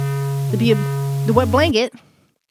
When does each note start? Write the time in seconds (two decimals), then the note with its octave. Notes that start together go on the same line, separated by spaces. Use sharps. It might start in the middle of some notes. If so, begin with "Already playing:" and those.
Already playing: C#3
0.50 B2
0.64 C#3
1.36 F#2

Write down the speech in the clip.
to be a, the wet blanket,